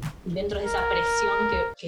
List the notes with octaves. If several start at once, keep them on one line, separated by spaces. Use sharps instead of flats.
A#4